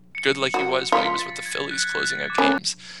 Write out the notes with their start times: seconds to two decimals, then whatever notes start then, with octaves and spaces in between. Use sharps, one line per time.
0.15 C#7
0.54 F#4
0.92 F4 B6
1.19 A6
1.35 A6
1.46 G#6
1.71 F#6
1.91 F#6
2.10 A6
2.30 D6
2.38 C#4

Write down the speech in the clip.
good, like he was when he was with the Phillies closing out games.